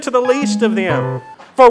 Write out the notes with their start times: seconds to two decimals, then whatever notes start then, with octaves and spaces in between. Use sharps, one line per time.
0.25 G#5 D6
0.42 G#3
0.61 A3
0.89 C3 G4 B4
1.03 A5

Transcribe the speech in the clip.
to the least of them. For